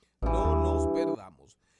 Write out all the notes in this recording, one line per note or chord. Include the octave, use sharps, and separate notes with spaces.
A1 G2 E3
D#2